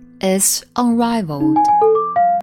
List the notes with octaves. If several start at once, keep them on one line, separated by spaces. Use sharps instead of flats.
D#4
G#5
G#5
A4
D6
F5